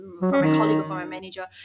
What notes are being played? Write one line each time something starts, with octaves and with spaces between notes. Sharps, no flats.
F#3
C#4
D#3